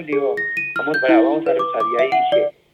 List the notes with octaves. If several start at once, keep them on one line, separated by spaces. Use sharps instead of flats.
G#4
A#6
D#7
F6
G6
E4
B4
D6
D6
E5
F#5
D5